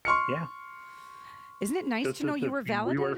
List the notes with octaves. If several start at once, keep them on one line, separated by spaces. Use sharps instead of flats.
C6 C#6 F6 C#7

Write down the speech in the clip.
yeah. Isn't it nice This to know you were we validated?